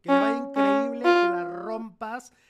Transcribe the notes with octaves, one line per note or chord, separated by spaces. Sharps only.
C#4
C#4
F4